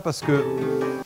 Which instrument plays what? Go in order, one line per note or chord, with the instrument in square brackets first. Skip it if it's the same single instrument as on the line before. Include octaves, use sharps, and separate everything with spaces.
[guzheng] E2 G#2 B2 D#4 A4
C3 C#4 A5
D#3 A3
C#4 E4 D5 D#5 G5 C6